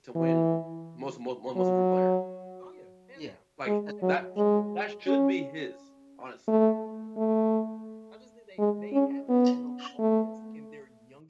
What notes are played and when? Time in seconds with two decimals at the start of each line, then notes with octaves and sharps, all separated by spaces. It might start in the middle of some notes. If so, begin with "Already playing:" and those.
0.16 E3
1.56 F#3
3.67 G#3
4.02 F#3
4.37 G#3
5.07 C#4
6.48 A3
7.17 A3
8.58 G#3
8.93 C#4
9.29 B3
9.99 A3